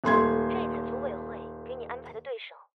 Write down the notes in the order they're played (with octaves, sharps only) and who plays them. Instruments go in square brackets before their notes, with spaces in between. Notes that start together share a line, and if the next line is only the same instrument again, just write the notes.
[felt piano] D#1 A3 C6 G#6